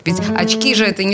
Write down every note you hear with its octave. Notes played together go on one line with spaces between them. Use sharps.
F#3
G#3
A3
A3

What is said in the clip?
Ведь очки же это не...